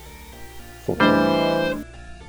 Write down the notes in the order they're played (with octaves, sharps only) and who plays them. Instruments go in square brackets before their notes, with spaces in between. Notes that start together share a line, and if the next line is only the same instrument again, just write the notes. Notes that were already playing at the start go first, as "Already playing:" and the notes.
[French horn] E3 [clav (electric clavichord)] G3 [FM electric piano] A3 D4 D#5 [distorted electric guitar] C5